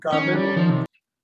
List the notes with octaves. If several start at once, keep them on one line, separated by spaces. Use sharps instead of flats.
D#3 C#4
G3 C#4
D#3 F3
C3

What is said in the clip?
kameru,